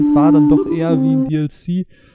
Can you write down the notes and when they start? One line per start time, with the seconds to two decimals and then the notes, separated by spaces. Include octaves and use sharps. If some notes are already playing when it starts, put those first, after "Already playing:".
Already playing: D4
0.57 G4
0.63 D4
0.68 E4
0.79 E4
0.89 C4